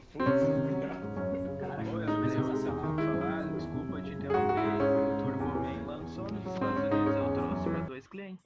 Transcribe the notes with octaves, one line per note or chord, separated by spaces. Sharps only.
C4
C3 C#4
D#3
C3
F#3
F#3
G#2
F#2 C#4
F#2
C#3
F#3
A2
A2
G#3 D#4
C3
C3
G#3
E2
D#3
G#3 E4
F#2
E4
F#2
D#3
E2
C3
F#2
C#3
F#2
G#4
G#2 F#4
G#3 F#4
E4
G#2
G#2 C#4
G#2
G#2
C3
E2
E3
E2
E2
E2
A2
F#3
F#3
G#2 C4
G#2 C#4
G#2 D#4
G#3 C#4
E2
E2
F#2
E3